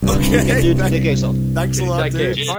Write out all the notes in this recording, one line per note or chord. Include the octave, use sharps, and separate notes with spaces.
C2 G2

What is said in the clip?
And you Okay, can do thank- take case off. Thanks a lot, take dude. care.